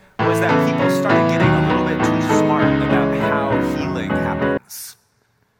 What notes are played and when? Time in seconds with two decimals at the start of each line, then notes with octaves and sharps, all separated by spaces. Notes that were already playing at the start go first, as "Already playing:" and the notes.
0.19 A2 E3 A3 E4
0.49 C#3 E3 B3 E4 A4
0.79 C#3 F#3 C#4
1.09 A2 E3 B3 E4
1.40 D#2 D#3 F#3
1.70 D#3 F#3 B3
2.00 A2 E3 B3 D#4
2.29 D#3 G#3 B3 D#4 A4
2.59 C#2 C#3 G#3 D#4
2.89 C#3 E3 G#3 C#4
3.19 A2 G#3 C#4 E4 B4
3.50 C#2 C#3 F#3 B3 D#4
3.79 F#2 D#3 F#3
4.09 E2 B2 G#3 C#4 G#4
4.39 C#3 G#3 C#4 F#4 B4